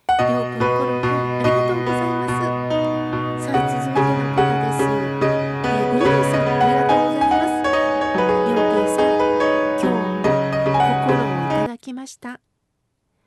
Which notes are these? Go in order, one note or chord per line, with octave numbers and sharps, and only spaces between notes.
F#5
B2 D#5
B2 B4
B2
B2 D#5
B3
B2
D#4
B2
C#3 F#5
C#3 G#5
C#3 F#5
C#3
C#3 D#5
B3 B4
C#5
C#3 B4
D#5
B3
F#5
D#4 G#5
G#5
D#4 F#5
C#5
D#4 D#5
C#5
F#3 B4
G#4
D#4 G#4
B4
D#4 G#4
B4
D#4 C#5
F#3
C#3 D#5
D#5
C#3
G#5
F#5
C#3
D#4